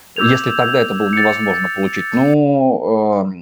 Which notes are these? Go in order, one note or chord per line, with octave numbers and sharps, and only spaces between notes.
D6 E6 G6 G#6 F7
A6 C#7